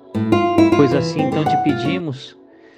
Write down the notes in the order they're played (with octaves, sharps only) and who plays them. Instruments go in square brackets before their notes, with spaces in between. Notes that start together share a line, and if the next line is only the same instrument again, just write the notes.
[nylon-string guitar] A2
F4
E4
F4
E3
C4
D3
F#5
F4
C#4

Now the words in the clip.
Pois assim então te pedimos